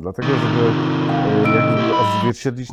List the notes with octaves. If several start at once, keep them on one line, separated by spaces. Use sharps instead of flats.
C3 D#3
F4
F5 G5
D#5 E6 D7
E4 G4
F#3 B5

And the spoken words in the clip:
dlatego żeby e, jakby odzwierciedlić